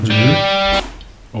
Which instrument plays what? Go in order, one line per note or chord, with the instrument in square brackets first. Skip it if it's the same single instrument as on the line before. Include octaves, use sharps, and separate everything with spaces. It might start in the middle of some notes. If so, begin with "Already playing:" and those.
[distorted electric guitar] G3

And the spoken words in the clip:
Engineering. Mhm.